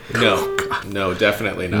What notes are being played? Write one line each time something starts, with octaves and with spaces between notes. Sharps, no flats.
G4